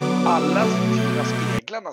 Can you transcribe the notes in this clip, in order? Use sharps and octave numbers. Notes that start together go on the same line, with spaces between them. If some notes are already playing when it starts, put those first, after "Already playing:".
Already playing: D3 F#3 B3 D6
E6
B2 F#3 A3 D6
G6